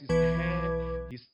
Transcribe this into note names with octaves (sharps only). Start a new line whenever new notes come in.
B1 E3 B4 D6 G#6